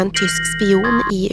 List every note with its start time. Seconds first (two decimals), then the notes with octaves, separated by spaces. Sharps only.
0.14 F6 G6 A#6 C7 D7 F#7
0.35 A#6
0.84 C6 C#6 D#6 G#6 A6